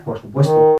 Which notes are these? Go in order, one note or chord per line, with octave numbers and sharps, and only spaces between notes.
D#3